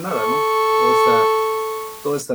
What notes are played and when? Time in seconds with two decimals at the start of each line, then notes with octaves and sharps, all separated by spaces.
0.12 A4 C#6